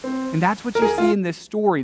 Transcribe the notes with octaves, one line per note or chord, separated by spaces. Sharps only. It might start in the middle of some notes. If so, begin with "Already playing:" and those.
C4
A#4
G#4
F4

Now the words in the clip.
And that's what you see in this story.